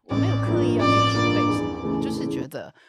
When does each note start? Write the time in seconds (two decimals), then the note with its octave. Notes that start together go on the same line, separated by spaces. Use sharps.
0.10 A1 D5
0.45 G2 F3 A#3
0.80 A1 D5
1.14 G2 F3 A#3
1.48 E2
1.83 C#3 E3 A3
2.17 E2